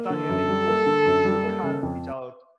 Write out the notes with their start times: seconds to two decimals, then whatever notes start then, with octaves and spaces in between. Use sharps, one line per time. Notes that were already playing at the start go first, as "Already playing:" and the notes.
Already playing: A#3
0.10 D3 A4
0.29 F#2
0.48 G3
0.68 A#3
0.86 D3
1.06 F#2
1.25 G3
1.44 A#3
1.63 C#3
1.83 F2